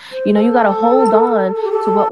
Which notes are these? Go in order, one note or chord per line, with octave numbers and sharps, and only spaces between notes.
C5
A4
A4
G4
A4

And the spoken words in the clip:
You know, you got to hold on to what